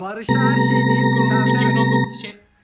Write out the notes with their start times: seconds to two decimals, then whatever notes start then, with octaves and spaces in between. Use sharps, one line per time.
0.29 C3 G3 A3 B3 A#5 A#6